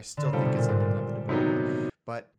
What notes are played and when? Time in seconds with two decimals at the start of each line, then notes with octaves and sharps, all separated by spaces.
0.17 D3
0.25 C#3
0.33 C3 D#3 G3 C4 F4 A4
0.45 B2
0.57 A#2
0.69 G#2
0.80 A#2
1.29 C3 D#3 F#3 B3 D#4